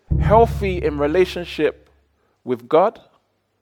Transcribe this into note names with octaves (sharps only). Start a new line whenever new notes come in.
C#2 G2 D#3